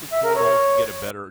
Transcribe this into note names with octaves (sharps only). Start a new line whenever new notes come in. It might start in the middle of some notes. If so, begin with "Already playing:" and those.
E5
A#4
C#5